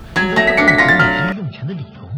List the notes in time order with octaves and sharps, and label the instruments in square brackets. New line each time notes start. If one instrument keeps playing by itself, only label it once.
[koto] F#3 [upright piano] G#6
[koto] A3 [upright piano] A#6
[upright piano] B6
[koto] D4 [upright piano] C#7
[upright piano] B6
[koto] F4 [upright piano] A#6
[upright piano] A6
[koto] F#3 [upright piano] F6